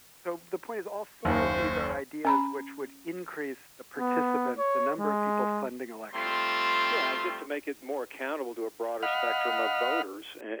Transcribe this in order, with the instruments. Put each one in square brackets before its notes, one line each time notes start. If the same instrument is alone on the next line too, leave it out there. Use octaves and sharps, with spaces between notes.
[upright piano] F#1 D#2 [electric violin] C5 C#6
[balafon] C#4 A#5 B5
[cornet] B3
C#5
G#3
[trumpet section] G3 A3 C4 F4 C6
[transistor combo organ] D#5 F5 F#5 B5 F6